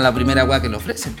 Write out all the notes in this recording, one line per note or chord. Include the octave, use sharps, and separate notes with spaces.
E2 C#4 D#6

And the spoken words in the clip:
la primera weá que le ofrecen.